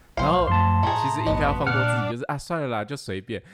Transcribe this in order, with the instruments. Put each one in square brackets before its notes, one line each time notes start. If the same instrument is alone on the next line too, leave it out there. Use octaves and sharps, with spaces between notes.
[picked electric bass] B1 A2 F#3 [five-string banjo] C5 F5
[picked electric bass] F#2 F3 A3 [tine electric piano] A5 C6
[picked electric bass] A2 [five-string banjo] A3 G#4 [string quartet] A#5
[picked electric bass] A1 D2 G2 [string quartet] B3 F#4 B4 [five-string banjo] D#5
[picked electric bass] A#2 [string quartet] D4 D5 [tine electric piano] F#5 F6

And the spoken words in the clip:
然后其实应该要放过自己，就是啊，算了啦，就随便。